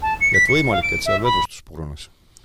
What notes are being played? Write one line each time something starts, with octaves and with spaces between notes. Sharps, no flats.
A5
C#7
B6
C#7
F5
D7
E5
B5